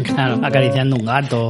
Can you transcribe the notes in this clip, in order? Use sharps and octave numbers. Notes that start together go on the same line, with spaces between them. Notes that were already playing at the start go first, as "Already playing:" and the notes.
C4
A3
C#3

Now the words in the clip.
Claro, acariciando un gato.